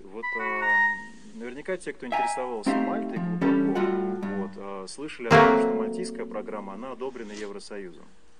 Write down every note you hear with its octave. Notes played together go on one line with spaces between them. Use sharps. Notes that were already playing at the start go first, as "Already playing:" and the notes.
B5
F#4
A#5
E5 G5 G#5 A#5
A3 C4 D#4 G4 E5 F5
F3
E3 G3 C#4 D4 G4 A4
A2 G3 F4 F#4 F#5
G2
F#3 A3 A#3 C4